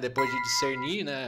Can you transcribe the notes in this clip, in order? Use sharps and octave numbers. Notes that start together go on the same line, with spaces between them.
B5 F6 B6 C7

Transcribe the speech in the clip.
Depois de discernir, né?